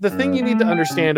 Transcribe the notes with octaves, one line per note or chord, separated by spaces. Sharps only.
F#2
A3
G5
C#3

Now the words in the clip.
the thing you need to understand